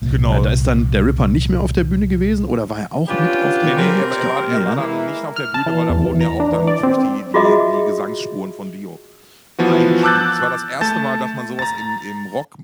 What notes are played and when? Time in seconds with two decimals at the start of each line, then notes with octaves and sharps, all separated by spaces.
0.02 C2 A#2
3.08 B3 C#4 D4 F4 G4
3.77 C4 G4 A#4
4.78 E3 G#3 A#3 E4
5.36 F6
5.54 A5
5.66 E3
5.90 E2
6.06 E3
6.21 A#5
6.40 D4
6.52 E3
6.67 D5
6.83 C4
7.34 F4 F#4 G#4 D#5 E5
9.59 E3 F3 B3 F#4
10.03 A5 D6 E6 F#6 G6 A6
10.81 A3 A5 G6 A6
11.59 A#5 A6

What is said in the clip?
Genau. Da ist dann der Ripper nicht mehr auf der Bühne gewesen oder war er auch mit auf der Nee, Bühne? nee, er, Ich er, glaub, war, er nee, war ne? dann nicht auf der Bühne, weil da wurden ja auch dann natürlich die, die, die Gesangsspuren von Dio eingespielt. Es war das erste Mal, dass man sowas im, im Rock,